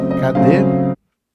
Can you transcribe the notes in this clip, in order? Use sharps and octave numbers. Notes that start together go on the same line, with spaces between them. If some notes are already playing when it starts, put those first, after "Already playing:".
Already playing: C#3 F#3 A3 C4 D#5
D#5
C#3 F#3 A3 C4 F5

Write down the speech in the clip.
Cadê?